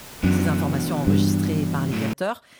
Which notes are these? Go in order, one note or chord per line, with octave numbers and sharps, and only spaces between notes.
F#2 E3 B3 D4 F#4
G2
A2 F#3 A3 E4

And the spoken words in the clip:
Ces informations enregistrées par les capteurs